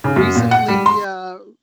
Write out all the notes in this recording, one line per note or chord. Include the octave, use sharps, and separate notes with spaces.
C#3
F#2
A#2
F#5
G3
C6